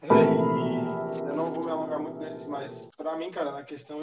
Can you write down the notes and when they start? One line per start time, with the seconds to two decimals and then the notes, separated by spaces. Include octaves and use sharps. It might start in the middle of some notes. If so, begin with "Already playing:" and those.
0.10 A#1 C3 E3 A3 A#4 B5